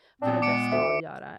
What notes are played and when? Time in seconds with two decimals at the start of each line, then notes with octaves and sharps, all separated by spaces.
0.22 A#2 B3 C4 D4
0.42 A#2 G#3 B3 D6 C#7 D7
0.72 D2 E5